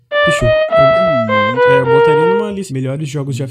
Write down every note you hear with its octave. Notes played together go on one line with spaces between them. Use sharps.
D5
D#5
E5
C5
B4
A#4